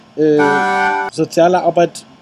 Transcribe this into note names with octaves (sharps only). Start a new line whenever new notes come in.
G3 D4 F#5 G5